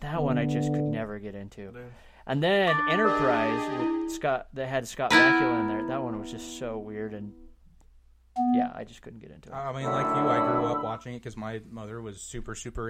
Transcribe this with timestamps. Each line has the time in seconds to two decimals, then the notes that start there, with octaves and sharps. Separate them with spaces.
0.16 D3 B3
2.67 D4 C#6 D6 A6
3.05 G4 G#4 A#4 D5 D#5
3.79 E4
5.10 B3 E4 A#4 B4
8.37 B3
9.83 F#2 A2 D3 B5 E6